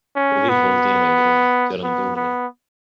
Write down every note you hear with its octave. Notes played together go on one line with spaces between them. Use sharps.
C#4
B3
B3
B3